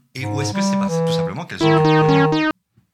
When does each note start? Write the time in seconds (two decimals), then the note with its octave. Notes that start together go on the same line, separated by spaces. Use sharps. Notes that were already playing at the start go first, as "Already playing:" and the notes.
0.17 G#2
0.53 G3
0.89 E3
1.61 D#3 E4
1.85 D#4
2.09 C#4
2.32 D#4